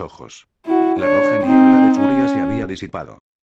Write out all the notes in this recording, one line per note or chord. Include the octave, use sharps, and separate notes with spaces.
E4 F#4
D4 C#5
C4 D#4
C#4